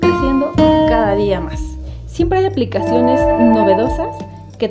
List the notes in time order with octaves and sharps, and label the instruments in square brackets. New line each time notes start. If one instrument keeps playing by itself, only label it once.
[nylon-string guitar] F4
D#4
[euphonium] E4 [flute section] D5 A5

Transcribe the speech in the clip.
creciendo cada día más. Siempre hay aplicaciones novedosas que